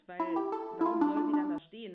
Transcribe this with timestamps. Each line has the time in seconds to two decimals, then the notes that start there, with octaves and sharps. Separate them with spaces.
0.20 E4
0.36 G4
0.52 A4
0.81 E4
0.86 F4
1.01 D4
1.17 D4
1.33 D4